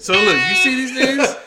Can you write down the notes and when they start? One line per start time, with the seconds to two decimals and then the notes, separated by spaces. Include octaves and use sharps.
0.15 F#4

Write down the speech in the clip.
So look, you see these niggas?